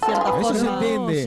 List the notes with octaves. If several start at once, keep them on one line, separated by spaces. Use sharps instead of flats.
A4
C#4
F4
G#4
B4